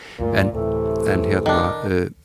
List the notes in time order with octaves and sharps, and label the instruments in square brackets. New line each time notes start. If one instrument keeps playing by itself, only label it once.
[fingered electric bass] D2 G2 A3 [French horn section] A#2
[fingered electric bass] D1 [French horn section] C3 E3 A3 [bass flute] A4
[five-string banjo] D#3 D4